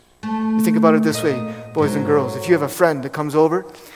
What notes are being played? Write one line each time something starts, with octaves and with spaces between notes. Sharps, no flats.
A3
A#2 D#5
G#2 F#3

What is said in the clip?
You think about it this way, boys and girls. If you have a friend that comes over